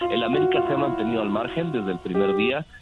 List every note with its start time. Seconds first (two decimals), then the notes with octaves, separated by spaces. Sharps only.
0.01 F4
0.33 F#4
0.56 F4
0.65 E4
2.15 G4